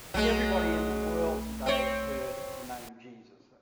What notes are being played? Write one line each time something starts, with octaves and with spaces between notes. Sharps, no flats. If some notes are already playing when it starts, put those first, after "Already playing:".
B1 F#3 G#3 A3
C4 C#5